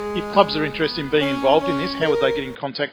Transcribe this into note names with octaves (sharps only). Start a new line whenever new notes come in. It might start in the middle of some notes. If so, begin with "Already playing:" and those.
Already playing: G#3
B3
C#4
C#4
A#4